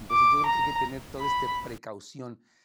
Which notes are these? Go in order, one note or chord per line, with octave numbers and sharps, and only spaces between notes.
D6
A#5
B5